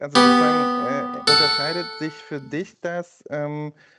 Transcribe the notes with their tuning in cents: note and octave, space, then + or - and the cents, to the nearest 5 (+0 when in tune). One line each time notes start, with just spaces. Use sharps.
B3 +0 G4 +0
A4 +0 F#5 +0